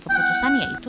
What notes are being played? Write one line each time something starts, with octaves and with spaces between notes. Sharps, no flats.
G5
F#5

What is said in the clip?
keputusan yaitu